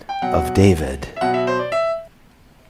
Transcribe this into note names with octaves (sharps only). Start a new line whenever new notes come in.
G5
B2 F#3 F#5
E5
B2 F#3 F#5
E5
C5
D5
E5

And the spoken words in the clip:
of David.